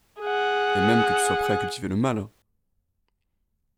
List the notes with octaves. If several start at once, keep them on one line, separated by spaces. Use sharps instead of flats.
G#4 F#5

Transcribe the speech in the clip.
Et même que tu sois prêt à cultiver le mal.